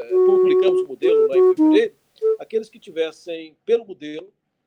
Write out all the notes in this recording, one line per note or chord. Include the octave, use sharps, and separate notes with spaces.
F#4
F#4
A4
F#4
D#4
A4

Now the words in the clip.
publicamos o modelo lá em fevereiro, aqueles que tivessem pelo modelo,